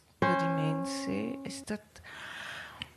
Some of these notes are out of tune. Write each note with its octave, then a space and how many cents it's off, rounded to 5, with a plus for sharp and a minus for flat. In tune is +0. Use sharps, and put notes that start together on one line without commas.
C#4 -20 C5 +0